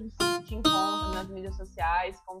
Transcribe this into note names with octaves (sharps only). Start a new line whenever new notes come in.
F4
D#4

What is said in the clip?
gente te encontra nas mídias sociais, como